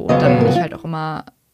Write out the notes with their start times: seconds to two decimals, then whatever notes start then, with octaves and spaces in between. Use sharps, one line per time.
0.09 F2 C#3 F#3 B3 D#5
0.24 C#5
0.41 A#4
0.47 F#4
0.55 F4